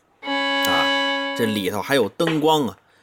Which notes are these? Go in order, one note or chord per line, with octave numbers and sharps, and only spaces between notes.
C#4 B5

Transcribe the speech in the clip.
啊，这里头还有灯光啊，